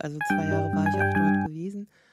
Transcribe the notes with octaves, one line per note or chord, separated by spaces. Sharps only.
G#5
G2 G5
G3
G2
G#5
G3
G5
G2 G#5